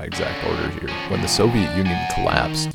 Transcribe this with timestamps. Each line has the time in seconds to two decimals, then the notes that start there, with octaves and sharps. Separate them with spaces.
0.13 D3 C#4
0.89 F3 C#4
1.13 E2 A#2
1.57 D4
1.86 F#5 G#5
2.27 D#3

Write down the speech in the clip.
exact order here. When the Soviet Union collapsed,